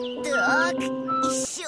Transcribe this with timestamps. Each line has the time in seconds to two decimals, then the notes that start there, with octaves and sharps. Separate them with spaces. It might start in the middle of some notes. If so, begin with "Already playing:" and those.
Already playing: B3 B4
0.17 B3 B4
0.32 F6
0.47 C4 C5
0.78 C4 C5
1.08 E6
1.22 C4 C5